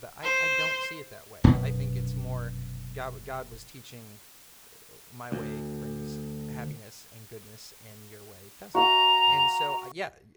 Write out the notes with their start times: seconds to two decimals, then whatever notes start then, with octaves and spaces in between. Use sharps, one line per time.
0.24 C5
1.44 F1 F#2 B2 B3
5.32 D2
8.75 F#4 F5 F#5 A#5